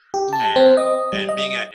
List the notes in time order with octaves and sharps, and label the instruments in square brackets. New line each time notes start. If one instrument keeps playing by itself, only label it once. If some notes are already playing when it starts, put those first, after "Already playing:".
[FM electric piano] G4
A5
C4
D#5
G3
D#5